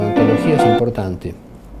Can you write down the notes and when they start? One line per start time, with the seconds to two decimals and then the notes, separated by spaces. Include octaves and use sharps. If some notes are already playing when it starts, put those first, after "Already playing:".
Already playing: F3 F4
0.16 B3 D4
0.44 B3
0.59 F4